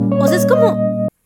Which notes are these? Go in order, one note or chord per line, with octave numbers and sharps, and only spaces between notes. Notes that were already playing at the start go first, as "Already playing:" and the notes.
Already playing: A#2 G3 A#3 C#4
C#5
D#5
C#5
D#5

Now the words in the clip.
o sea, es como,